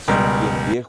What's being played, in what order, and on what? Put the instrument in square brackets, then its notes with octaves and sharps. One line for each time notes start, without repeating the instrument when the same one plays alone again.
[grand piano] C#2 B2 G3 A#4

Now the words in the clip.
surpreender